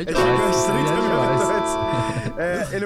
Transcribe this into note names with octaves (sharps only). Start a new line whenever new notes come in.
A3 E4 F#4 C5 D6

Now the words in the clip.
é demais. É gigante, 30 é mil demais. habitantes. É, ele